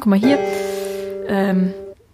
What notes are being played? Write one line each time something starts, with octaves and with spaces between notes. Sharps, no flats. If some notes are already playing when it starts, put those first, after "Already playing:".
G3 G#4